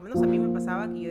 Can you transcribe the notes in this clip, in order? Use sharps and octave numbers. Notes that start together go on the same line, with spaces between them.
F3 A#3 F4